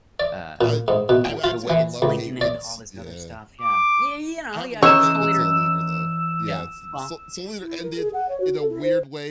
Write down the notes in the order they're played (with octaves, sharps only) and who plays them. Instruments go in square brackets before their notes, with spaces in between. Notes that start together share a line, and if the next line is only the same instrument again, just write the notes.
[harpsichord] D5
A#2
G#2
B2
G5
F4
E3
C#2
D5
[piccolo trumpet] D6
[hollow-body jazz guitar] E3 C#4 D#4 [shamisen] C#5 [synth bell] E6 E7
[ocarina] E4
A#4
G#4
F#5
C#5
F#4
A4
E4
C5